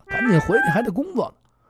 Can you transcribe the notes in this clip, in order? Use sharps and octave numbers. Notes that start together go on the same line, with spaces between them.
G4
A4
G5
G#5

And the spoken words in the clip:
赶紧回去，还得工作呢。